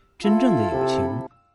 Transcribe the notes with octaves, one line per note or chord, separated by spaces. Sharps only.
E4 F4 A4
C3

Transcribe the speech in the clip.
真正的友情。